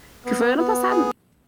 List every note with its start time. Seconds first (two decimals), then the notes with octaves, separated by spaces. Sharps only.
0.25 B3
0.58 B3
0.90 G#4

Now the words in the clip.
porque foi ano passado.